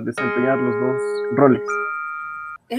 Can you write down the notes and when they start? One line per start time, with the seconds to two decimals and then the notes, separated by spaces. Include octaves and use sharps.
0.18 G#3 F6 A#6 C#7
1.68 D#6 F6 D7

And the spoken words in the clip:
desempeñar los dos roles es